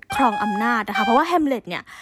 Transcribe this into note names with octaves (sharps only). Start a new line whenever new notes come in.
G5
G#5
G#5
G5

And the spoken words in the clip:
ครองอำนาจนะคะ เพราะว่าแฮมเล็ตเนี่ย